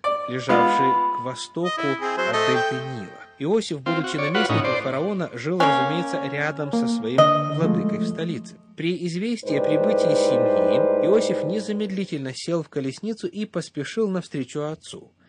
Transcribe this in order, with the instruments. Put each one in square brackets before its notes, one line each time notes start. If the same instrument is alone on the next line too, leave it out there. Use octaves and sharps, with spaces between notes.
[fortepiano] D5
[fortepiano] G#3 B3 F4 [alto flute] B5
[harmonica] D#5
E4
C4 G#4
F#3 C5
A3 A4 D#5
G5
[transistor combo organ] C4 F4
F#4
C#5 D5
F4 F#4 B4 F#5
A2 C#4 D#4
C5 D5
[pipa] A#3 C#4
[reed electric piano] A#3
[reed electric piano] D3 [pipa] D#5
[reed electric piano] F3 G#3 A3
[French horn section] A2 G3 G#3 D#4 B4 C5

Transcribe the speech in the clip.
лежавший к востоку от дельты Нила. Иосиф, будучи наместником фараона, жил, разумеется, рядом со своим владыкой в столице. При известии о прибытии семьи Иосиф незамедлительно сел в колесницу и поспешил навстречу отцу–